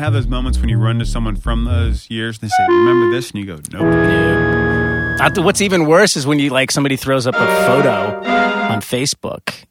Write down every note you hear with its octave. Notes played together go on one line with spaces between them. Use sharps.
A2
E1
B1
A#2
D1
G1
F2
A#1
F#5
F4
A#1 D#2 E3 G#4 G#6
F#3 G3 A#4 D#5 F5
G3 G#3 B3 F5 A#5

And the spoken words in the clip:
have those moments when you run to someone from those years and they say, "You remember this?" and you go, "Nope." Nope. What's even worse is when you like somebody throws up a photo on Facebook